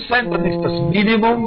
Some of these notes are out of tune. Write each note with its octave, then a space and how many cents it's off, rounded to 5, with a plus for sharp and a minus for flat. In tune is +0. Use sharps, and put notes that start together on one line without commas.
F3 -40